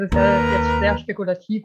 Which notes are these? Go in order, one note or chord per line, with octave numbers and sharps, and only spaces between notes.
D#2 A#4 B4 A#5